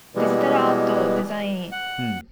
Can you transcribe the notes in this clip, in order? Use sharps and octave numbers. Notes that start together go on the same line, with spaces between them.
B2 E3 G3 G#3
F#5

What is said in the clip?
デジタルアート、デザインうん。